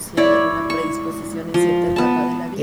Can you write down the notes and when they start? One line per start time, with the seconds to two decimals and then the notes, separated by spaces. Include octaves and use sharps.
0.17 E4 C#5 D5
0.70 C#6
1.54 F3
1.96 B3 A5